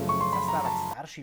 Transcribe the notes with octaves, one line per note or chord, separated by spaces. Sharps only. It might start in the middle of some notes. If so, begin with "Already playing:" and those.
Already playing: F#2 C#3 F3 A3
C#6
C6
B5
A#5
A5